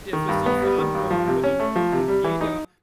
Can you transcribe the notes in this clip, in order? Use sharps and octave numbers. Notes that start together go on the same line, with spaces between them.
D#3
G2
B3
G3
D#3
G2
F3
C3
C#4
A3
F3
C3
G3
E3
D#4